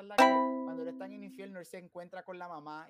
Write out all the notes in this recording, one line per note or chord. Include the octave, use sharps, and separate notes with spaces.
C4 E4 B5